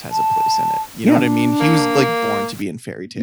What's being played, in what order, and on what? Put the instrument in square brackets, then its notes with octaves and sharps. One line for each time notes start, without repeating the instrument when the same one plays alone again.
[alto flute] A5
D4
[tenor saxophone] A#3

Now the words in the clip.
has a place in it. You know what I mean? He was like born to be in fairy Yeah.